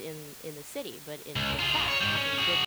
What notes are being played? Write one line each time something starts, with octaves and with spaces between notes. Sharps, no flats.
C#2
F4 G#4
C#5
G#2 G3
C#4
F#4 G#4